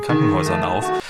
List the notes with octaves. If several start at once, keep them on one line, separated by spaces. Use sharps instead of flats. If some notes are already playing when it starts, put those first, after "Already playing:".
Already playing: G#4
D#3
A3
F#4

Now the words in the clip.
Krankenhäusern auf.